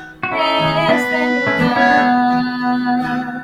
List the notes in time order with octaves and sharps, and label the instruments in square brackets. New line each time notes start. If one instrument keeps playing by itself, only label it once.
[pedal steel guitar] F#4
[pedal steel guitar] C#4 E4 [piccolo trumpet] A4
[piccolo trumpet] G#4
[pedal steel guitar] B3 D4 [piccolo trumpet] B4
[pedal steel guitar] B3
A3 C#4
B3 D4
[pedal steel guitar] C#4 E4 [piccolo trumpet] C#5
[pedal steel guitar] B3 D4
A3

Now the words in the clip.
este lugar.